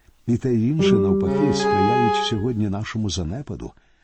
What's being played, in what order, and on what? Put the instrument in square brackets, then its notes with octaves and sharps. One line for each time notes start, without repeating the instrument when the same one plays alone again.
[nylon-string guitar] G3
[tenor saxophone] C#3
G#4